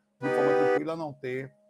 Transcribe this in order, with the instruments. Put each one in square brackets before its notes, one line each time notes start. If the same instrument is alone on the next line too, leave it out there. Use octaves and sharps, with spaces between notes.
[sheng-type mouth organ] B3 D#4 G4 B4